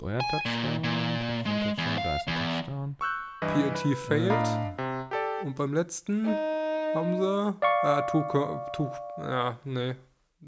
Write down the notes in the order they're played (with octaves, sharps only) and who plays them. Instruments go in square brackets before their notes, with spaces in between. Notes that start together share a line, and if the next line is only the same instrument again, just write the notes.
[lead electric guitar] G#5
A#2
A#2
G#3
E2
F5
E2
[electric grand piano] C#6 E6 F#6 G6
G2 E3 E4 D#5
B4
D4 D5 D#5 F5 A#5 B5
C3
G4 A4 D5
[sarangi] D#4
[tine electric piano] D5 F5 C#6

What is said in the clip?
euer Touchdown. Touchdown, Touchdown. Da ist ein Touchdown. PAT failed. Äh, Und beim letzten haben sie. Ah, Tuch. Tuch. Ja, nee.